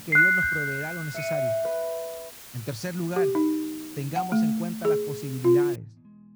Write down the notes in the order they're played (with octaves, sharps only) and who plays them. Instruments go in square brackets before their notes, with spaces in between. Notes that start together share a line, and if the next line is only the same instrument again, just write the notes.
[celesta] F#6 C7
[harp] G6
E5 C#7 D#7
B4
[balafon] G4
D#4
F#5
A3
G#4
F4